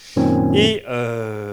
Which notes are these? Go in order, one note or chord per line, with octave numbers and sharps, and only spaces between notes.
F#2 A#2 D#3 C4 C#4 G#5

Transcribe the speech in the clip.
Et